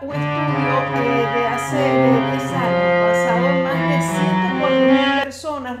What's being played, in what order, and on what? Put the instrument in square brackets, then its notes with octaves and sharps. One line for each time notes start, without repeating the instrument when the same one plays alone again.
[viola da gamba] D3
C#3
C#3
C3
C#3
F3
F3
E3
F#3
C4
C#4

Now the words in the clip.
un estudio eh, de hace de 10 años, basado en más de 104 mil personas,